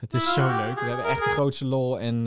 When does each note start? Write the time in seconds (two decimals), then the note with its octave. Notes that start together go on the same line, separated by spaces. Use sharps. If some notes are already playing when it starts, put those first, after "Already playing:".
0.14 E4
0.26 F4
0.38 F#4
0.49 G4
0.77 G#4
1.04 A#4
1.21 G#4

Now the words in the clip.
Het is zo leuk. We hebben echt de grootste lol en...